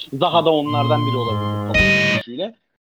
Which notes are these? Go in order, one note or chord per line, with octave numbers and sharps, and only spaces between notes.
A#2 C6
G#2
A2 D3 G3 D#5 D#7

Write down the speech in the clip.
Zaha da onlardan biri olabilirdi Palace'ın düşüşüyle.